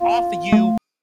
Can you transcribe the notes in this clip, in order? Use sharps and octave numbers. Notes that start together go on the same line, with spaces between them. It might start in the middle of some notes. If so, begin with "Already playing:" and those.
Already playing: F4
A3